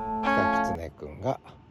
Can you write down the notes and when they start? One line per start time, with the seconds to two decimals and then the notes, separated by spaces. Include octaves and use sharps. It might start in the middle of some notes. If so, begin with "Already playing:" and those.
Already playing: A2
0.23 C#4
0.38 F3